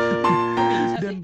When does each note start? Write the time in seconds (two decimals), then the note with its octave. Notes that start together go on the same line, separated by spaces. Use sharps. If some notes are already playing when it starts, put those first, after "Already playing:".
Already playing: A#2 A#4 D5
0.24 A#2 A5 C6
0.57 A#2 G5 A#5